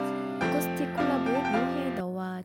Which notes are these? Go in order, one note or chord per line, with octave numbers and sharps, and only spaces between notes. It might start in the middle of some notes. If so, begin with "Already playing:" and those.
Already playing: C3 G3 D4 F5
F2 F3 A3 C4 G5
F2 C3 F3 C4 F5
G5
A5
G5
F2 C3 F3 C4 F5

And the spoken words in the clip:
오코스틱 콜라보의 묘해 너와